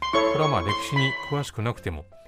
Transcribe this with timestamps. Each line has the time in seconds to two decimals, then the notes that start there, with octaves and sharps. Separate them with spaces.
0.02 C6
0.13 E4 A4 C#5 C#6
0.41 C#6
0.69 C6
0.96 B5